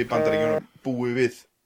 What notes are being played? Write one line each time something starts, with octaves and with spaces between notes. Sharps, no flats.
D#3